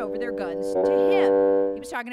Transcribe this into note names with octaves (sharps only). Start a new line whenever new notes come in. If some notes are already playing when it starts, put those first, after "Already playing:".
Already playing: G2
F#2
G2